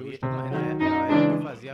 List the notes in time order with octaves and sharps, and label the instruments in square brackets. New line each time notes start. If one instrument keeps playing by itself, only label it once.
[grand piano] C3
D#3 F#3
[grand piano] F#2 [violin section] D#4
[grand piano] C#3 E3 G#3 [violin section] D4